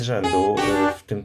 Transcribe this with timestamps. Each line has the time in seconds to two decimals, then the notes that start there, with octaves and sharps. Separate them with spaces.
0.24 G#4
0.57 D4 F#4 G4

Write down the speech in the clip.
rzędu w tym